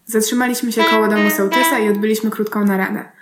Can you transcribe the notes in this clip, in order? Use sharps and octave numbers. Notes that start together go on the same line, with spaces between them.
E4
D#4
E4